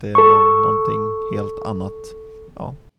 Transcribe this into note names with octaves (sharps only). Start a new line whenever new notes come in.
A4 C#6